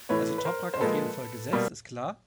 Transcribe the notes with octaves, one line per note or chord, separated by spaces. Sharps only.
A2 E3 A3 B4 C#5
B4
A#4 C5
C5
A#2 F3 G#3 A4 B4
B2 G3 A#3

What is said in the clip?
Also Toprak auf jeden Fall gesetzt, ist klar.